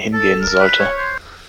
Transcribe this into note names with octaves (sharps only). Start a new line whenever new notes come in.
A4
A#4
B4
C#5
C5